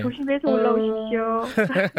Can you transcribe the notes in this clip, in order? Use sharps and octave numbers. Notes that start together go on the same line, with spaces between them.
A3